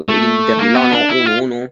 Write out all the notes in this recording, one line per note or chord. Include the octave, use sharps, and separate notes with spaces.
A3
A#3
B3
D4
E4
F4